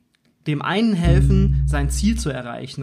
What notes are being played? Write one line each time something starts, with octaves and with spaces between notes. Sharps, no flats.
B1 C#3